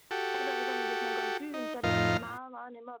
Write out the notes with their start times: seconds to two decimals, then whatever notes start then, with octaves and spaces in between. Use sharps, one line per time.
0.11 F#4 G4 A4
1.54 D#4
1.84 F2 A2 D#4 F4 F5 A#5